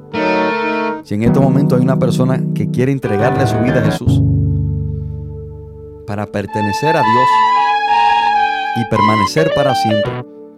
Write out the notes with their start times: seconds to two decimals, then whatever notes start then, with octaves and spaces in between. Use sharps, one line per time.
0.15 F#3 A3 D#4 A#4
0.63 D#4
1.26 D#3 F#3 B3
3.03 B3 G4
3.19 G1 B3 A6
3.34 D#2 A2
3.50 G#3 F#4
3.67 C#2 D#3 C#4 G6 A6
3.84 E3 F#3 C#4
4.06 D2 G2 B2 C#4
6.52 A5
7.04 B5
7.51 G#5
7.90 A#5
8.37 G5
8.96 B5 C6
9.38 C#5
9.52 D5
9.69 G5
9.91 D5
10.05 B2